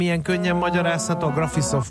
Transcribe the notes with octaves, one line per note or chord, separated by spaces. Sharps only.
G#3
F3
F#3
A3
F3
B3
B3
F#3
A3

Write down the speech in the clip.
ilyen könnyen magyarázható, a Graphisoft